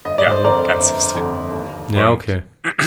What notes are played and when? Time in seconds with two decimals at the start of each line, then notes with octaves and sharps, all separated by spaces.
0.05 G1 D#5
0.18 D5
0.31 C5
0.41 F2 D3 A#4 D5
0.78 G1
1.15 F2 D3
1.51 D#2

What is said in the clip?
Ja, also. ganz extrem. Ja, okay.